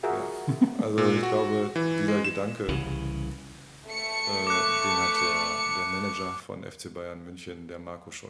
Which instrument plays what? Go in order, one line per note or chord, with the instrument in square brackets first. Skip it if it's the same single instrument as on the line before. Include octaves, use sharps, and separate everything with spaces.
[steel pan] F4 F#4 G#4 A#4 E5 F#5
[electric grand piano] A#2
F#4
E3
G#3
E7
[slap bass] C2 C#3 E3
[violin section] A3 C#7
[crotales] D6 F#6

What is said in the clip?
Ja. Also ich glaube, dieser Gedanke, äh, den hat der, der Manager von FC Bayern München, der Marco, schon.